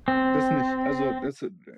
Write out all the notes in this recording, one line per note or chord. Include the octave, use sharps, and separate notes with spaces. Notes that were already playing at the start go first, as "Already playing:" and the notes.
C4